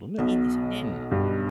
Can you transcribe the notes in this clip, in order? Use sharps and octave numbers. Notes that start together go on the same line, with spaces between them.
B1 B2
G2